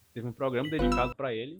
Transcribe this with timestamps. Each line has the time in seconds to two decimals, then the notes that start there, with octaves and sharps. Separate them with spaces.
0.64 B6 F#7
0.79 G1 B3 F4 B4 F5
0.92 B5 E6